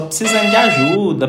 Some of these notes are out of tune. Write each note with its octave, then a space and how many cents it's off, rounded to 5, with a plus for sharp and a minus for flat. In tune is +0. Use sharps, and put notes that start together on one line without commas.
E5 +35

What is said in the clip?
precisando de ajuda